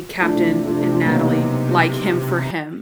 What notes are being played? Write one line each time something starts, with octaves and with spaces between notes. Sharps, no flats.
C3 F3 A3 D4
F3 A3 D4
B2 F#3 A#3 D#4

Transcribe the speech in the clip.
Captain, and Natalie like him for him,